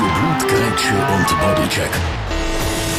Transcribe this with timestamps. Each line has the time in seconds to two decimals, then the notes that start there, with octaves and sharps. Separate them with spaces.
0.01 C6
0.21 C4
0.40 G4
0.59 A4
0.82 C4
0.95 C#3
1.12 A5
1.25 C#6
1.38 D#5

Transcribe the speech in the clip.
Blutgrätsche und Bodycheck.